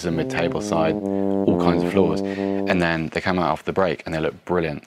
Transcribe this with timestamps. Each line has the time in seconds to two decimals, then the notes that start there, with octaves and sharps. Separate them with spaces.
0.11 C3
0.56 G#2
1.01 G2
1.46 F2
1.91 G2
2.36 G2